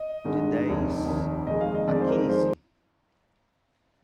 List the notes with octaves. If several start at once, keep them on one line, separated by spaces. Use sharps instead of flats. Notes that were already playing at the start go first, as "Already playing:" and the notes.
Already playing: D#5
G#1 G2 D#3 G#3
F1 D#2 D#3
F1 D#2 D#3
F2 D#3 G#3 D#5
F5
D#5
F2 D#3 G#3 D5
C5
A#4
F3 G#3 C5